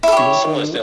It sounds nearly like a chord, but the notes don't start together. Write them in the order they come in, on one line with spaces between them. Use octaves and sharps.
E4 A4 G4 C#5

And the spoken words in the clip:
仕事そうですね。